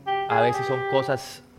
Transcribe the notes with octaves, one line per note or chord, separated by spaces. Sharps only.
G4
G#4
G4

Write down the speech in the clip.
a veces son cosas,